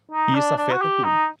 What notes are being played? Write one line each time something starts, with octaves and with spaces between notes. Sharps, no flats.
D#4
D4
D4
F#4
G4
D#4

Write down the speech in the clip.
E isso afeta tudo.